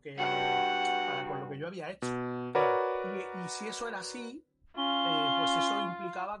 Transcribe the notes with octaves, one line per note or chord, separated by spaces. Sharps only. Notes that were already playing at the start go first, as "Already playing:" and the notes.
G2 F#4 F#5 G5
B2
F#4 A#4 B4 C#5 D5
C#4 F4 G7